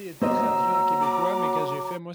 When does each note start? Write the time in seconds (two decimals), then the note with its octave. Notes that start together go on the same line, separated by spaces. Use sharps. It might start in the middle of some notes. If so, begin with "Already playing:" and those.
0.22 F#3 A#3 C5 D#5 A#5 E6
1.01 D6